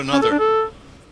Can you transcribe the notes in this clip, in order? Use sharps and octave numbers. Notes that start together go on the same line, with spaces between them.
C#4
A4
D4
A4